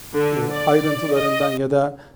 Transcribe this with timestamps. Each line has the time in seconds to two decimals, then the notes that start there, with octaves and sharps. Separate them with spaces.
0.15 D3
0.51 D5
1.14 D#5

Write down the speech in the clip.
e, ayrıntılarından ya da